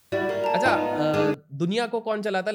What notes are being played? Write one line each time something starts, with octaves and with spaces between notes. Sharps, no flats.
G3 E4 F#4 D5
A#3
A5 A#5
B3 D#4 F4
G#3 D4